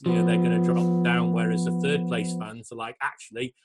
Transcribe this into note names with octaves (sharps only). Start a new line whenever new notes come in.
F3 B3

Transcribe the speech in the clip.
you know they're going to drop down, whereas the third place fans are like, actually,